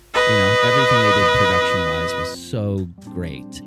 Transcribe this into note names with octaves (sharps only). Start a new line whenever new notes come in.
B4 D#5